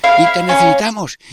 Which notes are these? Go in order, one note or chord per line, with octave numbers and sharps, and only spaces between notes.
E4 F5
E4
C#4